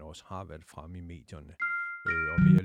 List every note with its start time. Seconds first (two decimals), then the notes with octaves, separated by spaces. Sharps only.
1.60 F6 C7
2.06 F6 A#6 D7
2.38 D#3 F#3